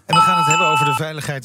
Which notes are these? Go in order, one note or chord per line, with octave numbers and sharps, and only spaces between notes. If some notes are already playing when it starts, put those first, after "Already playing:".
A5 E6 F#7
E7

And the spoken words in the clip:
En we gaan het hebben over de veiligheid